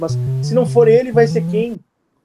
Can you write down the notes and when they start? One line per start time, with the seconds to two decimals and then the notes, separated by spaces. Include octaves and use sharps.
0.09 B2
0.27 C3
0.44 D3
0.55 E3
0.67 C3
0.79 D3
1.14 D3
1.31 E3
1.48 F3